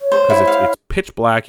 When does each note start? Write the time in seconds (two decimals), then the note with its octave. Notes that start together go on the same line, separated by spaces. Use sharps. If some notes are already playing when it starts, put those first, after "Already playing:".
Already playing: C#5
0.12 C5
0.30 E4
0.47 F5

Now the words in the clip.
because it's it's pitch black.